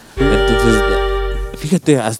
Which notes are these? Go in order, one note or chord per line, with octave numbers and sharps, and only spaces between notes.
F#1 G4 A#4 D5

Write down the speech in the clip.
Sí, Entonces, da- fíjate,